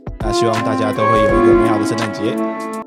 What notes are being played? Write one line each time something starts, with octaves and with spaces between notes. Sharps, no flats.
F4
C4
C#5
B3 F4
C#4 E4
A3